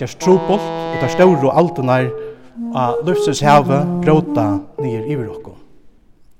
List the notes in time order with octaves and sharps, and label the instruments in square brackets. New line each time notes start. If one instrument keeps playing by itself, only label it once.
[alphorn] E3 [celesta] A#5
[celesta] B6
F5 G#5
A4
[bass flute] A#3
A#4
G#4
G#3
F3
D4
[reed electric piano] A4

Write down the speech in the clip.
gjerst trobult og det større og altenar av løfses heve bråta nyer i okkon.